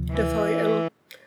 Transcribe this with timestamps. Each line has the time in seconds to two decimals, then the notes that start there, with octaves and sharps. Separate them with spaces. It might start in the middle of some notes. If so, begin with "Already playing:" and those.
Already playing: D2 C3 F3
0.11 E3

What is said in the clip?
der VEM